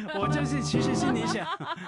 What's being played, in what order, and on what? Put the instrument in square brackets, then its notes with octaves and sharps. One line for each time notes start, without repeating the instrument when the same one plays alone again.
[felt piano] D#2 D3 D6
[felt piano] F1 C3 D#4 [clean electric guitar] A2 E3 F#4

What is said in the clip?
我就是其实心里想。